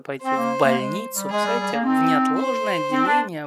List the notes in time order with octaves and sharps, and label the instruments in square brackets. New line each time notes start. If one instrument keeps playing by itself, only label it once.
[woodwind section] C4 [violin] C5
[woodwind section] A#3
A#3
G#3
G3
[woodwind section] G#3 [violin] G#4
[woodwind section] G3
G3
A#3
[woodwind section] C4 [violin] D#4
[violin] C5
[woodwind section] C4
D4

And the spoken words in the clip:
пойти в больницу, представляете, в неотложное отделение